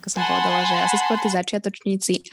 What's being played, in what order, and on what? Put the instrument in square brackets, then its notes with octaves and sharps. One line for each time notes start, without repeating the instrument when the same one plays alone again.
[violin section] F#5 G#5 A5 B5 C6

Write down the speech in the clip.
ako som povedala, že asi skôr tí začiatočníci